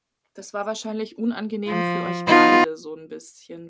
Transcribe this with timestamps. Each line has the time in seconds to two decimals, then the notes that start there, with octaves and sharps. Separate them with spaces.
1.68 F3
2.27 B3 D#4 F4